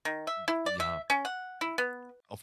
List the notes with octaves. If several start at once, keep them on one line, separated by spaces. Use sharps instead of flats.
D#3
E5
E4
D5
E5
C#4
F#5
E4
B3